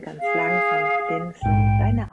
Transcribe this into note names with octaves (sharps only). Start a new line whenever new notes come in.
G#4 F5
A#1 G#2 G5